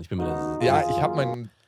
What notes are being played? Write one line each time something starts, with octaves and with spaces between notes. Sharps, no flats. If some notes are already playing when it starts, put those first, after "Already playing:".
C#2 C#3 G#3 B3 D#4 F#4
F4 G#4
F#2 D#3 F#3 A#3 F4 G#4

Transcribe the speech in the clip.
Ich bin mir da sehr Ja, sicher. ich habe meinen